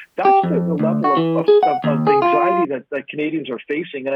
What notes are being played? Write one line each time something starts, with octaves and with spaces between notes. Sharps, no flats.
G4
F2
D2
F#4
E3
G#4
F#5
D#2
G#4
F4